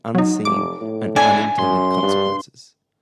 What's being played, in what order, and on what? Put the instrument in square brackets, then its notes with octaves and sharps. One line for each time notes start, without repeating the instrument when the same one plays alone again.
[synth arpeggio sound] F#3 D#4
[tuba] F1 [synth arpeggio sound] D6
[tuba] A2
[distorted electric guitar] D4 E4 [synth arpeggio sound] A4 D5 [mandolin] G#5
[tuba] F#2 [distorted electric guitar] C6
[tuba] G2